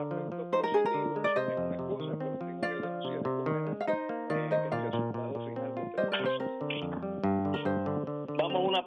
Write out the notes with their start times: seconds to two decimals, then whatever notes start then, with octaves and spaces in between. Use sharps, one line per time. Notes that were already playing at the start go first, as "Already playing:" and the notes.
Already playing: D3 A#4
0.11 F3
0.32 F3
0.53 D#4 C5
0.64 A#4
0.74 G#3 G#4
0.86 A#4
0.94 D3
1.16 G#3
1.24 D5
1.36 C3 C5 D#5
1.57 F2
1.79 C3
2.00 D#3
2.20 C4
2.41 F3
2.63 F4 D5 F5
2.83 F3
3.05 C3
3.25 C3
3.46 D#3
3.67 G#3
3.81 F5
3.87 D#4 C5 D#5
4.09 A#3
4.30 D#3 D5 F5
4.51 D#4 C5 D#5
4.72 A#2 D5 F5
4.93 A#2
5.14 A#2
5.35 A#2
5.56 C4
5.77 F4
5.97 G3 C5 D#5
6.12 A#4 D5
6.19 C3
6.25 C5
6.40 C4 A#4
6.61 D3
6.82 F2
7.03 G3
7.24 G2
7.45 D3
7.54 A#4
7.65 G2 C5
7.86 D3
8.07 D3
8.28 D3
8.50 C4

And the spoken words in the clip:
aspectos positivos en unas cosas, pero tengo que denunciar y condenar eh, el resultado final de este proceso. Vamos a una